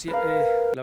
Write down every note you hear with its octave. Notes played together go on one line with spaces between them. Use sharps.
A#4 B4 F5